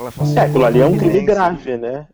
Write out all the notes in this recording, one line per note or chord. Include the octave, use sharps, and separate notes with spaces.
D3
D3
G#3